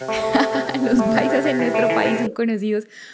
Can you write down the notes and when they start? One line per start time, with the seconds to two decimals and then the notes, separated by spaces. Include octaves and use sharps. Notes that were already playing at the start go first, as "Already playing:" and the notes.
Already playing: C3
0.08 A3
0.23 A3
0.38 C3
0.54 C3
0.69 C3
0.84 C3
0.99 A3
1.14 C3
1.30 C3
1.44 C3
1.59 E3
1.74 A3
1.90 E3
2.05 C3